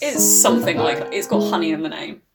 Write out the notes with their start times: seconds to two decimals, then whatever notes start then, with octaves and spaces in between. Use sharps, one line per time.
0.15 G#3 D#4
0.49 A#3 B4
0.62 C3
0.77 C4 A#4 G#5
1.33 G#3 E4